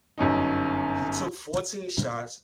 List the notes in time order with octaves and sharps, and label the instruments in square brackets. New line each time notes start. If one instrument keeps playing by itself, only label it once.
[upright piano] G1 F#2 C#4 D#4